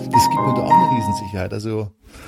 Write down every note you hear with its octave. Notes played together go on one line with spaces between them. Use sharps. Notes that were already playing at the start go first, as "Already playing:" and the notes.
Already playing: C3 F3 G#3 C4 D#4
A#5
C3 G#3 D#4 C6
A#5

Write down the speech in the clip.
Das gibt mir doch auch eine Riesensicherheit. Also